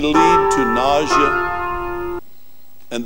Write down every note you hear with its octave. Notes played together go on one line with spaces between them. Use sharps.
G3 A4 C#5 A#5
F4 E5 D#6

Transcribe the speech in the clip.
lead to nausea and